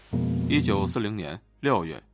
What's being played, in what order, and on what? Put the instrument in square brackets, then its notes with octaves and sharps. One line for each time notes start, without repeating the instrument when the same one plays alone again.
[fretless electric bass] F2 B2 G#3 A#3